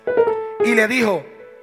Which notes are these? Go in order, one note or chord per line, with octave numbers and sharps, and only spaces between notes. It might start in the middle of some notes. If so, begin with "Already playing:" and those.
B4
A#4
A4
G#4